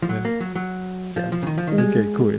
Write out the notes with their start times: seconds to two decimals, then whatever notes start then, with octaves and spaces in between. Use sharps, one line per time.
0.02 F3
0.09 F#3
0.25 A#3
0.40 F#3
0.55 F#3
1.16 F3
1.32 F3
1.43 C#3
1.47 D#3
1.58 F3
1.67 D#3
1.78 G#3